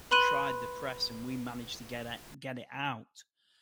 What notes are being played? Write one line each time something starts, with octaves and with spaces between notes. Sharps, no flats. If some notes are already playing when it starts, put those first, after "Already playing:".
B4 B5 C6 F#6 D#7 F#7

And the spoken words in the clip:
tried the press and we managed to get it, get it out